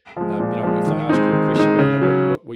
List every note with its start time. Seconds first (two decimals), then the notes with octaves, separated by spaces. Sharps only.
0.16 F3 G#3
0.40 A#2
0.63 F3 G#3
0.87 D#3
1.09 G#3 C4 D#4
1.31 D#3
1.55 G#3 C4 D#4
1.79 C#3
2.02 F#3 C#4